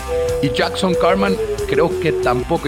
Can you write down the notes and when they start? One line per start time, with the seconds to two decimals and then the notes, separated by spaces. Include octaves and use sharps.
0.08 B4
0.87 B4
1.19 B4
1.26 A#4
1.37 A4
1.47 G#4
1.58 G#4
1.67 G4
1.87 F#4
2.06 F#4